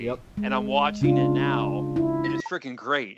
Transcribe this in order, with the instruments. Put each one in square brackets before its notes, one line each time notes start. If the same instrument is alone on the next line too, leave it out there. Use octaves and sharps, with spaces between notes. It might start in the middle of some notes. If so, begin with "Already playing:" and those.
[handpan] G#3
C#3 D4 F4
E4